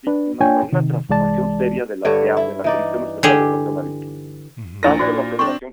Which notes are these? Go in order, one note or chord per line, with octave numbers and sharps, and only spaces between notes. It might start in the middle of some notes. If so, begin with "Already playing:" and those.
D4 B4
A#3 D4 F4 C#5 G5 G#5
C3 D#3
C2 E3 G#3 D5 A5
G2 D3 C#5
E4
E3 D#4 D5
D3 G4 G#4
A#1 D4 E4 A#4 A6 A#6
A#2 F#4 C5 D5
C4 D4 C#6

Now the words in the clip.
víctimas, para una transformación seria de la CEAB, de la Comisión Especial de Atención a Víctimas, tanto la Federación